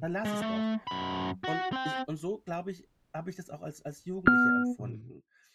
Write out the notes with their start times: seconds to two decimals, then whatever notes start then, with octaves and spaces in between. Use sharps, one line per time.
0.25 G#3
0.42 A3
0.87 F#2 B5
1.44 F#4
1.73 C4 G5
4.27 B3 F6